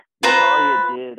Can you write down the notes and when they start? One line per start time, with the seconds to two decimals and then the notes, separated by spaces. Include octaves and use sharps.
0.23 F4 B4 C5 A#5